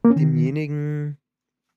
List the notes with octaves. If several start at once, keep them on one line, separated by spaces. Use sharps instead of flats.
A#3
C#4
D#3